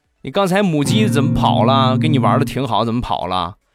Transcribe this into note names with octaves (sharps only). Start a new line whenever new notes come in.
G2 A#2 C#3 C4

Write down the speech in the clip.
你刚才母鸡怎么跑了？跟你玩的挺好，怎么跑了？”